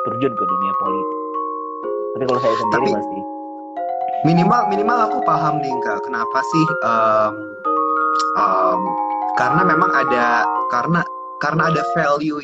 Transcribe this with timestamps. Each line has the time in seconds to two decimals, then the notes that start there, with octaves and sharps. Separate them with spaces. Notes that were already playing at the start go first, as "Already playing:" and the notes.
Already playing: F#4 C5 D#6
0.37 D#6
0.49 C#6
0.61 C#6
0.74 C#6
0.85 D#4 F#4 A#4 C#5 C6
1.34 C#6
1.83 F4 G#4 C5
2.32 C#6
2.47 C6
2.63 A#5
2.79 D#4 F#4 C#5 G#5
3.77 F#4 C5 F5
3.89 F#5
4.01 F#5
4.13 F5
4.25 F#5
4.37 G#5
4.50 F#5
4.62 G#5
4.73 D#4 G#4 C#5 F5
4.86 F#5
4.98 F#5
5.11 F#5
5.22 F5
5.35 F5
5.47 F#5
5.70 F4 G#4 C#5 A#5
6.19 C6
6.36 A#5
6.52 D#6
6.68 F#4 C5 F6
7.65 D#4 A#4 C#5 D#6
7.77 C#6
7.89 D#6
7.96 F6
8.01 D#6
8.13 D#6
8.38 C#6
8.61 D#4 F#4 C5 C6
8.74 A#5
8.86 G#5
8.98 G#5
9.10 G#5
9.22 F#5
9.35 G#5
9.46 D#6
9.53 F6
9.58 D#4 A#4 C#5 D#6
9.71 F6
9.83 D#6
9.95 C#6
10.08 G#5
10.20 C6
10.32 F#5
10.44 A#5
10.55 F#4 C5 C6
11.53 F4 A#4 C#5
11.65 D#6
11.78 F5
11.89 F5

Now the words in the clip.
terjun ke dunia politik. Tapi kalau saya sendiri Tapi, masih minimal minimal aku paham nih kak, kenapa sih? Um, um, karena memang ada karena karena ada value